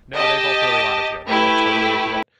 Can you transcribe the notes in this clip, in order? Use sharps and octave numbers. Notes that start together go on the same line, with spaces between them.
G4 D#5 A5
A3 E4 G4 B4